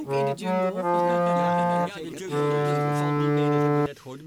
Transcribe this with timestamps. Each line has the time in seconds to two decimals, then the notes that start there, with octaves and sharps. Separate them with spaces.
0.06 C#3
0.43 F#3
0.74 F#3
0.80 F3
2.29 D3